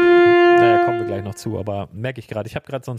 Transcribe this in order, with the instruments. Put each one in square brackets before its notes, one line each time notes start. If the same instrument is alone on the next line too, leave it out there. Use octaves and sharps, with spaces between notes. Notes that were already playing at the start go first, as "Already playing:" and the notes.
Already playing: [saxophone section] F4